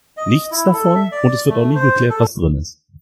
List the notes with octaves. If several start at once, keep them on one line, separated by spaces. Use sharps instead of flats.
D#5
E4
A4
E5
D5
A3
C5
A4